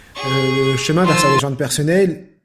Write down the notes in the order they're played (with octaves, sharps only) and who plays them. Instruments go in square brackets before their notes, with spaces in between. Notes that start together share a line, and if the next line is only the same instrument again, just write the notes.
[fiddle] G#4 C#6
[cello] D#3 F3 [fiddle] F4 E6 [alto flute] C6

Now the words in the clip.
le chemin vers sa légende personnelle,